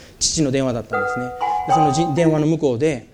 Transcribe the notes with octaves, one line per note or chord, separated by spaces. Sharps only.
B4 F#5 D#6
F#5 G#5 B5 C6
C#5 G5 B5 C6 D#6
E4 F5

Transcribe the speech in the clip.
父の電話だったんですね。でその電話の向こうで